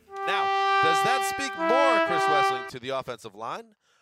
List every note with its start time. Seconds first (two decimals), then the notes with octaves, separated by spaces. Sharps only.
0.09 G4
1.59 E4
2.09 G4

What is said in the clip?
Now, does that speak more, Chris Wesseling, to the offensive line?